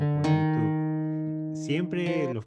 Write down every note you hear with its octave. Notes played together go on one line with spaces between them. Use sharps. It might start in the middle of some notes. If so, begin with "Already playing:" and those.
Already playing: D3
D#3
F3